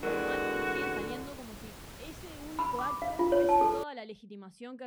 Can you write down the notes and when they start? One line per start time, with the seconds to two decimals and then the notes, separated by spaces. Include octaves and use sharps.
0.03 D3 E3 G#3 C4 F#4 A#4 D5
2.59 B5
2.79 D6
3.02 F5
3.19 F4
3.32 C#5
3.49 A5
3.61 A4